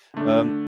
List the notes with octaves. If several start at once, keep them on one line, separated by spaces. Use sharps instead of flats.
D3 A3 D4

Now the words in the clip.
Euh,